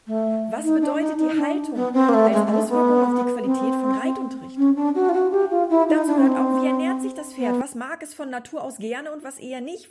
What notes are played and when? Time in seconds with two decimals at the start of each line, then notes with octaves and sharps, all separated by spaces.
0.07 A3
0.63 D#4
0.81 D4
1.00 D#4
1.18 D#4
1.37 D4
1.76 B3
1.94 C4
2.09 A#3
2.14 A3
2.32 G#3
2.46 G#3
2.51 A3
2.69 B3
3.45 C4
4.57 C#4
4.76 D4
4.95 F#4
5.09 F4
5.13 F#4
5.31 G4
5.50 F4
5.70 E4
5.89 D#4
6.07 D4
6.18 C#4
6.26 C4
7.38 B3